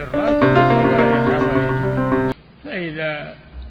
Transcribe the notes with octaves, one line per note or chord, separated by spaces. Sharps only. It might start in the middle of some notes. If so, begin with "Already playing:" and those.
D4
D4
C3
F4
A#3
C3
A#3
C3
C3
C3
C3
C3
G3
C4
C3